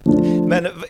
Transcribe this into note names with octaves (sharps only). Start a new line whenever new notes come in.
F3 A3 D4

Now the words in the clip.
Men